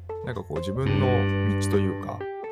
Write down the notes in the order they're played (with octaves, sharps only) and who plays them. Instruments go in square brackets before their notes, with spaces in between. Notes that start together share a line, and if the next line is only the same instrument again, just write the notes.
[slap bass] G2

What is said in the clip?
なんかこう自分の道というか、